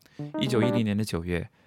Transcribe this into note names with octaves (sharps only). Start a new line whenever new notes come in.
D3
D#4
A#2 G#3
G3 D4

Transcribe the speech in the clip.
一九一零年的九月。